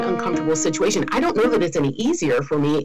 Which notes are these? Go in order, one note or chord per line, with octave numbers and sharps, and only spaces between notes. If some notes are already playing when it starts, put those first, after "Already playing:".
Already playing: A#3
D#4
D#4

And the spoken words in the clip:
uncomfortable situation. I don't know that it's any easier for me.